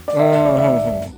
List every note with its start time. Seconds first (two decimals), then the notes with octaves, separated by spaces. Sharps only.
0.08 D5
0.19 E5
0.32 E5
0.45 D5
0.58 E5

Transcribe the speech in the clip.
うんうんうん。